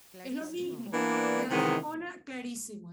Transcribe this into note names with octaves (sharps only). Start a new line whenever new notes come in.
E3 A#3 B3 D4
C3 D#3 E3 G#3 B3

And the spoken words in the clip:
Es lo mismo. La persona, clarísimo.